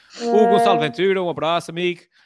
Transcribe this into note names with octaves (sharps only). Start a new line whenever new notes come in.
A#3